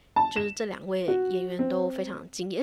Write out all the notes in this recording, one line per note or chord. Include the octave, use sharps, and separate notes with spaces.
A5
E7
F#4
C4